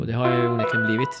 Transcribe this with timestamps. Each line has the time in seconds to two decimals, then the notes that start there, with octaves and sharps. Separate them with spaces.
0.24 F4 F#4 E5 C6 E6
0.59 B4 E5
0.72 F#6
0.99 B5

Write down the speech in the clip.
Och det har jag ju onekligen blivit.